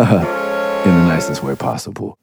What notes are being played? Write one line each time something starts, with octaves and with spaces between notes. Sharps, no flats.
F3 G#3 C#4 A4 C#5